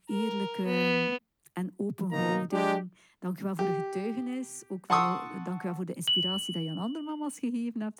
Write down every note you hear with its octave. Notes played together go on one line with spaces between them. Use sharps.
A#4
B3
B2 D#3 A#3 D#4 A#5
G#3 D4 G4
G4
F#5 A5 C6 C#6 D#6 E6
F#7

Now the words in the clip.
eerlijke en open houding. Dank u wel voor de getuigenis. Ook wel dank u wel voor de inspiratie dat je aan andere mama's gegeven hebt